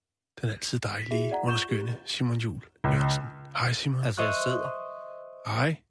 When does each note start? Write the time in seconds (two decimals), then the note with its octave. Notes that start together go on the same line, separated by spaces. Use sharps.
0.98 B6
1.11 E4 F#4 G#4 E5
1.31 D5 F#5 A#5
1.47 F4 C#6 G6 E7 G7
1.69 G4
2.84 C#2
4.17 C5 D#5 E5 C#6 F#6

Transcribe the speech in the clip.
den altid dejlige, underskønne Simon Jul Jørgensen. Hej Simon. Altså, jeg sidder. Hej.